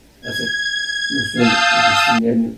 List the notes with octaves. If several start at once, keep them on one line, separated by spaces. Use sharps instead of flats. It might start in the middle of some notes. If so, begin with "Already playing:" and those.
G#6
F5 A5 D#6 E6 G6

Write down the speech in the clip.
à cette notion augustinienne.